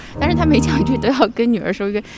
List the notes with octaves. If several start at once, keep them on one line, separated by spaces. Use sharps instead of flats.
D#2 D#4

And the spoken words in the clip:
但是他每讲一句都要跟女儿说一个